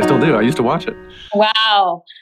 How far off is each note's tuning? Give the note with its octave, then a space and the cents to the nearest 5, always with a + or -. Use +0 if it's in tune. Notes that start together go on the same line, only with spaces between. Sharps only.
F#3 +0 D#4 +0